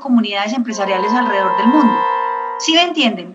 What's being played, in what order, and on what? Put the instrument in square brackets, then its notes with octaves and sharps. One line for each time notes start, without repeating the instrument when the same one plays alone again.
[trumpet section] B3 A#4 C5 A5 B5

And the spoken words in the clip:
comunidades empresariales alrededor del mundo. ¿Sí me entienden?